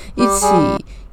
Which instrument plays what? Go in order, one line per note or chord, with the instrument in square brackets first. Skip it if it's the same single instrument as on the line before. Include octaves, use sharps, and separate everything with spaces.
[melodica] G3 G4
G3 G#4